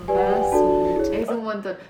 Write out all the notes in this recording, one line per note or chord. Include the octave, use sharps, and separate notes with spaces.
G4 B4 D5 G#5
F#5
G5
G#5
D4 F#4 A4 D5 A5
E4 G#4 C#5